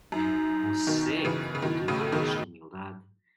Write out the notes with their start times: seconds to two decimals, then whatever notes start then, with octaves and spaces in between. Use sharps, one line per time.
0.12 F#2 D#4
0.87 B2 D#3
1.25 C#3 E3
1.55 C#3
1.62 B2 D#3 E4
1.81 F#4
1.88 A2 C#3
2.01 A4
2.12 B2 D#3
2.19 G#4